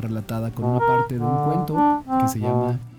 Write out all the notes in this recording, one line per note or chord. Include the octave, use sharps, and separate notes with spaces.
B2
A#4
D3
D4
C4
B2